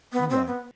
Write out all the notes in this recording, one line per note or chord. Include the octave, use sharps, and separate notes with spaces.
B3
C4
B3